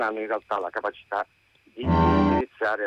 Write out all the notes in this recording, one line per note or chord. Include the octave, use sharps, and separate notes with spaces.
E2 G3 D4 G5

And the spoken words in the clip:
hanno in realtà la capacità di indirizzare